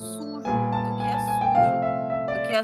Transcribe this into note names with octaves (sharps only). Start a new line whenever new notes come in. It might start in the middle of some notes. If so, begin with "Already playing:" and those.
Already playing: A2 F3 A3
A#2 G3 B3 G#5
A5
G#5
A5
G#5
G5
C3 F3 A3 C4 F5
E5
E5
D5